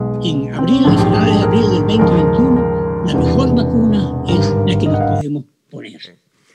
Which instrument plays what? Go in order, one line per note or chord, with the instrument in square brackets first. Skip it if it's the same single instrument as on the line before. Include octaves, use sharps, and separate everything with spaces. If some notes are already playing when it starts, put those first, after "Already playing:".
Already playing: [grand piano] B1 B2 G#3
C4
C#4
A#1 G#2 F3 A3 D4
G4
G#4
A4
A#4
A4
D#2 C#3 F3 G#3 A#4
A#4
A#4
E1 E2 C3 E3
G#1 G2 D3 G3 A#4
D#5
F#5
F5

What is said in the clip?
en abril, a finales de abril del 2021, la mejor vacuna es la que nos podemos poner.